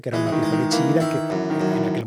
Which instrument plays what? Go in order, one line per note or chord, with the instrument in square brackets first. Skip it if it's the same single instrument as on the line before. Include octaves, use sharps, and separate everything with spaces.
[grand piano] E3 [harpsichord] G#3
[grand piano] E3
D#3
[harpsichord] G#3
[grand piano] D#3
[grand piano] E3 [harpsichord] A#3
[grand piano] D#3 [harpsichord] E4
[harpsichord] F#2 [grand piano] E3
[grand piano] D#3
[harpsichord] F#2
[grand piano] E3